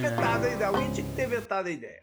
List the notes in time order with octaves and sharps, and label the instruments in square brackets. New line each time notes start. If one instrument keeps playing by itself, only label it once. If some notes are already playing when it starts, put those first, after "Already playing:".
[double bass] C2 G3 [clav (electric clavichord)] C3 E3 [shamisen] F4
[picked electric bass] C#2 [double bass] G#2 [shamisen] B3 C#4 C5